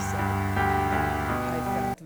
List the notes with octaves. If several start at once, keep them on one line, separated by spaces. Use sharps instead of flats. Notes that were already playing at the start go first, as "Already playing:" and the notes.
Already playing: D2 G2 G4
G2
D2 G4
D2
B2
G3